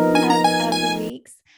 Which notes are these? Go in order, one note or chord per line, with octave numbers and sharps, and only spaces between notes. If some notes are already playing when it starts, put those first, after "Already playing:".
Already playing: F3 B3 D#4 A#4
G#5
A#5
G#5
G#5